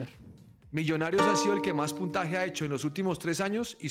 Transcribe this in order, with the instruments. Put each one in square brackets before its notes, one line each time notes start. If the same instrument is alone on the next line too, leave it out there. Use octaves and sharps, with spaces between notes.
[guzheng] D4 A#4 D5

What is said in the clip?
ver. Millonarios ha sido el que más puntaje ha hecho en los últimos tres años y